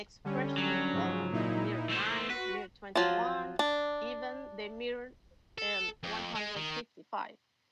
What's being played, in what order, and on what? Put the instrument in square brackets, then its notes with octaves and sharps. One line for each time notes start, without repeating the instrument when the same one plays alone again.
[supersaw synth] D3 G3 C#4
[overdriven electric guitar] F#3
[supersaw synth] G#2 C#3 F3
A#2 D#4 E4
[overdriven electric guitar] A3 C5 [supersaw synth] C6
[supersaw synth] F#4 [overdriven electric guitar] B4
[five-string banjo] F3 F#3 F4
D4
[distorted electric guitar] A4
F2
G#3
D#3